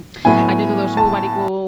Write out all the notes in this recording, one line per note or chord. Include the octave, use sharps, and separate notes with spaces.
A2 F#3 B3 E4 G#5
A5